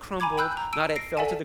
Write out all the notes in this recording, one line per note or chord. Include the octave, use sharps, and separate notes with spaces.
G#5 A#5 B5 D6 G#6
G5 B5 E6 F#6 G6
A#5
A5 E6 D7 D#7
A#6 C7 D7
A4 D5 E5 F#5 G#5 A5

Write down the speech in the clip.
crumbled, not it fell to the